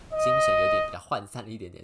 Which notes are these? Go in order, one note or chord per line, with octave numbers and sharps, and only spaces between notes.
D#5